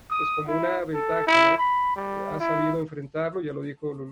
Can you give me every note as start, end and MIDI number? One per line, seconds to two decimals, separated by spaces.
0.10 0.42 87
0.47 0.76 64
0.94 1.25 69
1.27 1.55 64
1.58 1.92 83
1.96 2.38 55
2.40 2.74 64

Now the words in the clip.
pues como una ventaja, ¿no? Eh, has sabido enfrentarlo, ya lo dijo